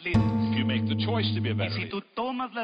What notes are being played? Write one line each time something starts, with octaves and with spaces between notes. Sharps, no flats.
G#2 A3 A#3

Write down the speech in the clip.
líderes, if you make the choice to be a better si leader, tú tomas la